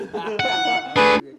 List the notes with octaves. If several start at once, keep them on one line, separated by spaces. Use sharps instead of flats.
F#5
A3 D4 G#4 B4